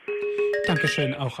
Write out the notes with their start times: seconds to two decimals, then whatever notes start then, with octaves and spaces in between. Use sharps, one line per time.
0.08 G#4
0.22 G#4
0.38 G#4
0.53 D5 A#6
0.64 A#4 A#6
0.76 G#6
0.84 A#4 A#6
0.99 D5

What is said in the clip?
Dankeschön auch